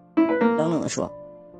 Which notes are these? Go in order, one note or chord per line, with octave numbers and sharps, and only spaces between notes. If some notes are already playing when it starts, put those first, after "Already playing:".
E4
B4
A#3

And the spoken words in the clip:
冷冷地说